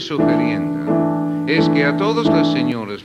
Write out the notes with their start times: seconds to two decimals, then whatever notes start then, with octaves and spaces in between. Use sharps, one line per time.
0.18 E3 A3 D4
0.87 E3 A3 D4
1.56 E3 A3 D4
2.25 E3 A3 D4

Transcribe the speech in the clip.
sugiriendo es que a todas las señoras